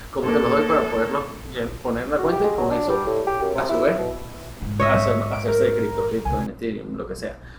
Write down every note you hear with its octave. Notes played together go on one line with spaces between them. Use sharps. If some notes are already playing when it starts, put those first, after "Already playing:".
D#2 A#3 A4
F#4
G4
G#3
F#3
D4
G3
A2
G4
F#2
C3
E4
B2
G#2 D3
C#5 D#5 E5
D7
A#4
C#2 B2 G#5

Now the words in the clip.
¿Cómo te los doy para poderlos poner en la cuenta y con eso, a su vez, hacer, hacerse de cripto, Bitcoin, Ethereum, lo que sea,